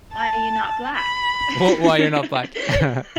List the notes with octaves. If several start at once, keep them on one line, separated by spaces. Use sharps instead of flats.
A5
B5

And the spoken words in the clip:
Why are you not black? Wh- Why you're not black?